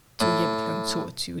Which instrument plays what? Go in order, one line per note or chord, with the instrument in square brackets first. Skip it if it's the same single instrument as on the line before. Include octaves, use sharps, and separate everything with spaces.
[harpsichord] A2